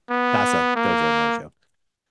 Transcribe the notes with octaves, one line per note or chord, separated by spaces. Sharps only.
B3
A#3